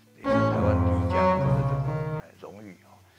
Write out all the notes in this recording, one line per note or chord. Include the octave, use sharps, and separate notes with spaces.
A1 C#4
F2 G#2
F#3
B1 C#3
D#3